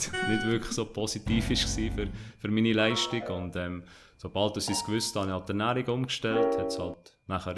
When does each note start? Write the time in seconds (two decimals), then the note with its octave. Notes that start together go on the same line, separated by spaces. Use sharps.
0.13 F#4
1.26 F1 C2 F#2
2.78 F5 G5 C#6 E7 G7
2.90 F4 B4 A#5 C#6 E6
3.07 D#5 G5
3.20 A#4 C5 D5 D#5 F5
4.68 A#5
6.30 C#4 E4 G4 A#4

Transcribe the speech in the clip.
nicht wirklich so positiv war für, für meine Leistung. Und, ähm, sobald ich es gewusst habe, habe ich halt die Ernährung umgestellt, hat es halt nachher